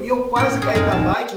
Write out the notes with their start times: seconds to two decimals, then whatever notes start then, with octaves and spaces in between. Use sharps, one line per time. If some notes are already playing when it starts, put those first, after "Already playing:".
0.36 A2 C#4 A#4 C#5 G5
0.62 G#4
0.75 A1 F#2 G#3 C4 D#4 A#4
0.92 A#1 D#2 F3 A5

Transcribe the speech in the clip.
e eu quase caí da bike,